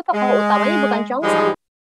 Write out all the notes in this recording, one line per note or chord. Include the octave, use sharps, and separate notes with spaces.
G#3
G#2 E3 F3 G3 G#3 D#4